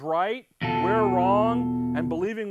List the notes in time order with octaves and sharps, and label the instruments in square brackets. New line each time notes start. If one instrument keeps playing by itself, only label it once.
[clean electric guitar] E2 B2 F4 A4